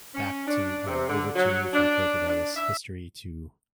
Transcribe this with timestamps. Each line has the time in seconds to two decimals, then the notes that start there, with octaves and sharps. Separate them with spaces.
0.15 C#4
0.47 D4
0.86 C3
1.08 D3
1.34 F#3
1.73 D4
2.27 D4
2.56 E5